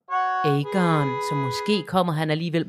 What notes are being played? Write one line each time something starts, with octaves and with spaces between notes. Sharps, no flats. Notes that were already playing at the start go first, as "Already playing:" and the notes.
F#4 C#5 F#5
G#4 B4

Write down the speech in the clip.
Aegon, så måske kommer han alligevel.